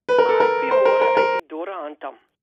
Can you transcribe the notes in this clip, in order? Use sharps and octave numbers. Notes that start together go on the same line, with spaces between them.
B4
A#4
A4
A#4
C5
A#4
A#4
A#4